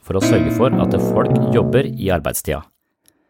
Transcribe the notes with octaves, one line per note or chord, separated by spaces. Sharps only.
A#2 C4 D#4 E4
B1 F#3 C4
C3 A3